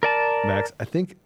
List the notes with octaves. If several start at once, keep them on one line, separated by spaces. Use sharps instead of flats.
A#4 D5 A5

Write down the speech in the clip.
Max, I think